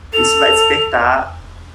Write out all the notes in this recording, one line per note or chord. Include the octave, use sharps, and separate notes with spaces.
A4 F7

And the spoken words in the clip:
isso vai despertar